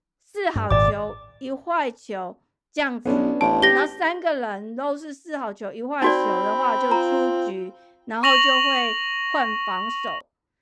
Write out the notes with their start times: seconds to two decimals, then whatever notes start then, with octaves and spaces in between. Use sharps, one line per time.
0.56 G2
0.71 G#1 A#2 D5 D6
3.05 B1 B3 C#4 D4
3.41 A1 A5
3.62 G4 A#6 G7
6.02 C4 D#4 F#4 D5 B5
6.91 F4 A#5
8.23 C#6 A#6 F7 F#7